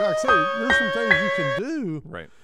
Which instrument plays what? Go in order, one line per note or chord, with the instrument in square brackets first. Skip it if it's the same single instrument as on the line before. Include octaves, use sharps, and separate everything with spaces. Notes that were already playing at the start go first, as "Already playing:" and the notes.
Already playing: [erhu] D#5
[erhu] C#5 [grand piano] D#6 G6
[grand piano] G6 A#6
G#6 B6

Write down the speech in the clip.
Like I say, there's some things you can do, Right.